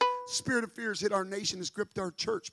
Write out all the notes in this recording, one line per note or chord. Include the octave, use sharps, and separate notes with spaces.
B4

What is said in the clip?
Spirit of fear has hit our nation, has gripped our church.